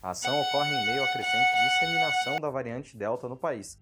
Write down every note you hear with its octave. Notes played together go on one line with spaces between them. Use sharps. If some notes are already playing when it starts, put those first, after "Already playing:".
F#5
F#5
F#5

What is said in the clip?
A ação ocorre em meio à crescente disseminação da variante Delta no país.